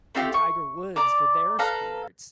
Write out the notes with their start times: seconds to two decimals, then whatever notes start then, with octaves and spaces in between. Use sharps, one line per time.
0.15 A3 C4 F4 G4
0.34 C#6
0.96 D5 A#5 D6
1.59 A4 B4 F5 A#5